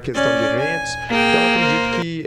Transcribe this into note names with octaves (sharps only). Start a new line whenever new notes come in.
C#4 D5
G#5
A#3 G#4 G5
A#4 C5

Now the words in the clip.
questão de eventos. Então, acredito que